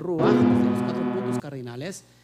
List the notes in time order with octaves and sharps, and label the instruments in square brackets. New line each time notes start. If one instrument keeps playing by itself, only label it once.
[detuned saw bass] C3 [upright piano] G#3 B3 F4
[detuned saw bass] B2
G#2
B2